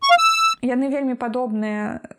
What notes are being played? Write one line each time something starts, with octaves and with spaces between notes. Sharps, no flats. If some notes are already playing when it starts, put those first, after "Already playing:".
C#6
F5
E6